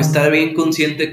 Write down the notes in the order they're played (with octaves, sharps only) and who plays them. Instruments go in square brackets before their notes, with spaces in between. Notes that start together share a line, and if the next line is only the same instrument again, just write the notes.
[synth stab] D#3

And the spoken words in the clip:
estar bien consciente